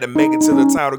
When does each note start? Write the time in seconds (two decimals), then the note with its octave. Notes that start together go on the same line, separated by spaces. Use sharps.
0.15 D#4
0.41 D#4
0.52 C#4